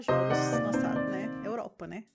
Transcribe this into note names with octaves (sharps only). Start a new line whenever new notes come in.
C3 C5 D#5
D#3 D5 F#5
A#2 D5
C4 C5
D#3 D5